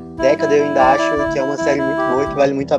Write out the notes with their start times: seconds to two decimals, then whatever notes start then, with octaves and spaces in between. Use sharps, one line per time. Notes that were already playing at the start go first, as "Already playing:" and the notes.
0.19 E4
0.39 E4
0.59 E4
0.79 D5
0.98 E4
1.18 E4
1.38 E4
1.58 E4
1.78 E4
1.98 G4
2.17 E4